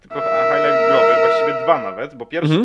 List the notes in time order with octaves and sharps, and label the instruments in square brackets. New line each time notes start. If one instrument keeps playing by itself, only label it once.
[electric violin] A#4 E5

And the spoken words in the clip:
tylko hi- highlight growy, właściwie dwa nawet, bo pierwszy Mhm.